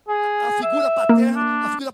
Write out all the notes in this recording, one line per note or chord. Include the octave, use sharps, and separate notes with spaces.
G#4
E5
A#3
D4